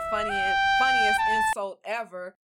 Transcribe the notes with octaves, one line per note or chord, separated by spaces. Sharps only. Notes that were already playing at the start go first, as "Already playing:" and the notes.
Already playing: E5
G5
A5